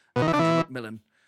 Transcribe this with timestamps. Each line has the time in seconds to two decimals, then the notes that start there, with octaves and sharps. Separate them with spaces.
0.16 B2
0.22 D#3
0.28 E3
0.33 D4
0.39 E3